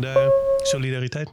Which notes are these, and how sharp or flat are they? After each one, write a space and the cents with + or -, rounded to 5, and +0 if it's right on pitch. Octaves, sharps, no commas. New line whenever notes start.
C#5 -30